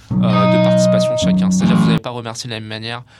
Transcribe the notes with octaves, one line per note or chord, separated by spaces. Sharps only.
B2 D#3 F#3
D#5 A#5
F#2 D#3 F#3
E3 A3